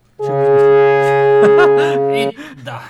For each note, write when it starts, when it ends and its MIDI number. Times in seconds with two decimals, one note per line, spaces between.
0.21 2.29 49
0.21 1.91 68